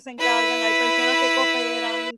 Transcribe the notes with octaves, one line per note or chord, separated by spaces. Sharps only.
E4 B4